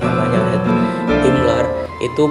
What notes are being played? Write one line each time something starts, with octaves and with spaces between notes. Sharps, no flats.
B2 D3 F3 D6 E6
F#3 A4
F3 A#3 E4 A4
D4 F4 A4 C5 D5 E5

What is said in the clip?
namanya Himmler itu